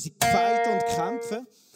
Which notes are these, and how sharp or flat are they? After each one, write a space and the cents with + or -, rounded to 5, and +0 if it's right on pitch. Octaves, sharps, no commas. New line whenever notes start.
A#3 +0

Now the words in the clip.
sie fighten und kämpfen.